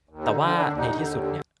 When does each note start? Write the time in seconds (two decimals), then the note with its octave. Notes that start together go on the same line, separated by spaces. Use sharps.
0.09 D#2
0.24 D3 D#4
0.40 D3
0.46 C4
0.56 D3 D4
0.67 D4
0.72 D#2
0.78 D#4
0.88 D3
1.04 D#2
1.18 D3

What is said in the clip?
แต่ว่าในที่สุดเนี่ย